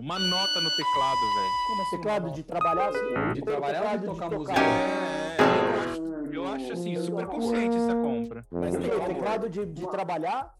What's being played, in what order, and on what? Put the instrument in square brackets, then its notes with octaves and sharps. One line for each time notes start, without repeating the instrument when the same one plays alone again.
[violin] F#6
B5
[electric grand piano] D#6
C5
B4
A1
[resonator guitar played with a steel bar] F#3 C#4 D#4 [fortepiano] G4 A#4
[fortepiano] G#1 B2 G#4 [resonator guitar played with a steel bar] G#3 C4 A4
[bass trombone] F3
A#3
F2